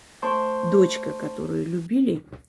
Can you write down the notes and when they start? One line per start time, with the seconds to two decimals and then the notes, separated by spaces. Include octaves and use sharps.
0.22 A3 C5 A5 C6 C#6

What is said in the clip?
Дочка, которую любили